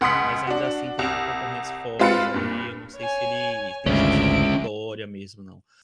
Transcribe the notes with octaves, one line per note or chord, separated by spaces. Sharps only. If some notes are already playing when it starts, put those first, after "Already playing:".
C#2 F#5 C6 D#6 B6
D4 F#4
C2
G#3 C4 F4 B4 A6 C#7
G2 A#2
C#5 G#5
G#1 D2 G#3 C#4 E5 D7